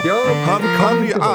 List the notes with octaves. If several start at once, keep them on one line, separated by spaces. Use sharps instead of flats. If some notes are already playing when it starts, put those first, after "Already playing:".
Already playing: D5
D3
F3 A#4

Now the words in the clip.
Jag han, han, ju,